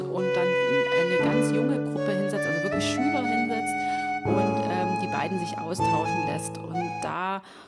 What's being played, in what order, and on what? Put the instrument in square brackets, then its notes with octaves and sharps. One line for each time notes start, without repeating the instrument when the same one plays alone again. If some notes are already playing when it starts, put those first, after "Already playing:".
Already playing: [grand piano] C#3 F#3 C#4 F#4
[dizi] B4
[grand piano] D3 A3 D4
[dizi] C#5
D5
[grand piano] G#2 G#3 D4 [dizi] E5
[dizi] F#5
F#5
F#5
[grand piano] A2 G#3 C#4 E4 G#4 [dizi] G#5
[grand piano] A2 E3 A3 E4 [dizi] A5
[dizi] G#5
F#5
G#5